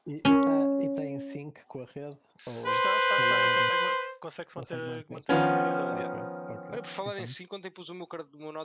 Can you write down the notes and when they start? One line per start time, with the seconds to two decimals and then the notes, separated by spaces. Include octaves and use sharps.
0.25 C#4
2.66 B4 C5
5.29 D#3 F3 B3 C#4